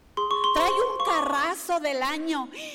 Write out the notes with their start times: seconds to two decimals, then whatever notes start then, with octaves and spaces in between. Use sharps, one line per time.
0.17 G#4 C6
0.31 C#6
0.44 C6
0.57 C5 C#6
0.70 C6
0.99 F5 C#6
1.07 D6
1.15 C#6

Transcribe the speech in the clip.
Trae un carrazo del año.